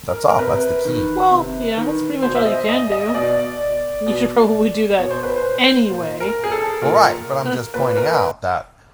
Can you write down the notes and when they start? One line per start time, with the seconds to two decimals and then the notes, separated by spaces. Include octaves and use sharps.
0.08 A#4
0.29 A#4
0.38 C3 B4
0.85 D#3
1.30 C3
1.77 D#3
2.22 B2 C5
2.35 E5
2.46 D#5
2.69 D#5
2.92 D#5
3.09 D#5
3.14 B2 D5
4.06 B2
4.98 B2 C#5
5.10 C5
5.23 B4
5.36 C5
5.90 A#2
6.20 A#4
6.44 G#4
6.52 A4
6.82 A#2 A#4
7.74 A#2 B4
7.97 A#4
8.13 B4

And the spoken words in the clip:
That's all. That's the key. Well, yeah, that's pretty much all you can do. You should probably do that anyway. Well, right, but I'm just pointing out that